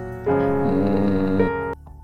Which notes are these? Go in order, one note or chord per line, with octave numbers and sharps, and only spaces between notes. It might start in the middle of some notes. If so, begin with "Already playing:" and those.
Already playing: A#2 F#3 F#4
F#2 C#3 F3 G#3
A#4
A#4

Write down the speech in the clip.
うん